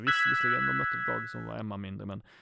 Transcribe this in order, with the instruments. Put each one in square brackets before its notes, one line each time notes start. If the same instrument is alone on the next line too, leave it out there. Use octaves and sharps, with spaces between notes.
[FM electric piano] E6 F#6 G#6 B6